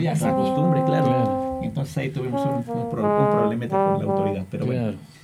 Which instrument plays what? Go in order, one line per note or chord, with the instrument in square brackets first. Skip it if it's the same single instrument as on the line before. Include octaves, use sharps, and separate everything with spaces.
[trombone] C4
C#4
A#3
G#3
G3
G3